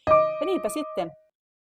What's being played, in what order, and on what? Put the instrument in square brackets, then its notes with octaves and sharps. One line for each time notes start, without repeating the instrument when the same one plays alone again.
[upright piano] D#5 D6